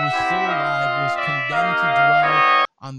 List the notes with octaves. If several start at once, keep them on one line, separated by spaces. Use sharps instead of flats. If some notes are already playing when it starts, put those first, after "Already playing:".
Already playing: E5 F#5
C4 E4 G4
D#5 F5
C4 F4
D5 E5
A#3 D#4 G4 D#5 F5
G3 B3 E4 G4 C#5 D#5